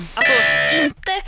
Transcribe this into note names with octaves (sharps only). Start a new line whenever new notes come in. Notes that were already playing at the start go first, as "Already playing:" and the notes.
D5 E5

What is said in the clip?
Alltså inte